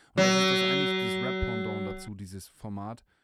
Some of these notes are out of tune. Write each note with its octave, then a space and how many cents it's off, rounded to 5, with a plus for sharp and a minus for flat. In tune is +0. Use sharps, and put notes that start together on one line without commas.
F#3 +30